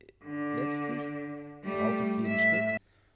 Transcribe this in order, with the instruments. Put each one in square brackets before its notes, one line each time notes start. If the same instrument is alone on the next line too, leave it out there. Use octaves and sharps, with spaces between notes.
[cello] D3
G3 A3
A2 E5